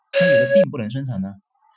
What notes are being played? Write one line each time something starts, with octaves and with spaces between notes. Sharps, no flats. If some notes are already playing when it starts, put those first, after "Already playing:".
C#5